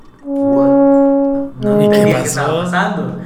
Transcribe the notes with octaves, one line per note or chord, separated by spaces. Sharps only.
C#4
G#3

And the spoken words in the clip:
what? No ¿Y qué entendía qué, estaba pasando.